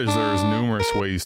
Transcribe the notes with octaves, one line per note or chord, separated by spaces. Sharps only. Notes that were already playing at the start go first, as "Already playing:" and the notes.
D4
A#4